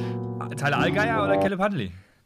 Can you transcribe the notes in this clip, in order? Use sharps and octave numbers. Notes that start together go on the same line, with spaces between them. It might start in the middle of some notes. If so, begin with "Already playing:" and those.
Already playing: A#2 F#3 B3
F#2 A#2 D3 F#3
G2
G#2
G2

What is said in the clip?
Tyler Allgeier oder Caleb Huntley?